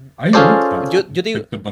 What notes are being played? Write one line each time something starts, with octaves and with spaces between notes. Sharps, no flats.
C#4 F4 G#4 A4 C5 D5